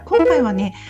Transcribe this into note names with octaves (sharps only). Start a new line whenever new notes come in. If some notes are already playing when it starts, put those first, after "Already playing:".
A#4
E4
B4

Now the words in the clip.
今回はね、